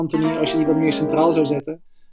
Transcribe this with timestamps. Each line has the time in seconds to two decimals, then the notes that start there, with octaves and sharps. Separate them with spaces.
0.14 A3
0.23 A#3 E4
0.45 G4
0.65 C#4
0.87 G#3
1.08 E4
1.28 G4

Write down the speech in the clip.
Anthony, als je die wat meer centraal zou zetten,